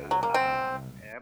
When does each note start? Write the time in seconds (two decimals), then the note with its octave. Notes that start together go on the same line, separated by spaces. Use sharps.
0.11 F#3
0.23 A#3
0.34 C4